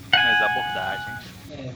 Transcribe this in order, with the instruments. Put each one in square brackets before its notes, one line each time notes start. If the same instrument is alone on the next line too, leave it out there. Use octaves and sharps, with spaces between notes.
[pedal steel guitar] F#5 G#5